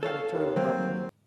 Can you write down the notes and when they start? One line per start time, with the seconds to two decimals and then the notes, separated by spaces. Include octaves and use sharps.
0.03 A4 C#5 F5
0.34 D#2
0.56 D#2 F#3 A#3 C4